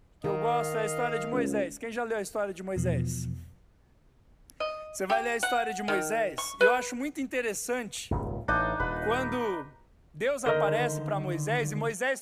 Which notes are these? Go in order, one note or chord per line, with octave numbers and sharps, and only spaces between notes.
D#3 D#5 F5
C#2
E2 B2 F3
D#5
G4
F#5
D#3
C#6
B4
D#1 G#1 C#2
A1 D4 D#4 D#5
D#1 B4
D3 D#3 A#4 C5 D#5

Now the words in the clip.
que eu gosto? É a história de Moisés. Quem já leu a história de Moisés? Você vai ler a história de Moisés, e eu acho muito interessante quando Deus aparece para Moisés e Moisés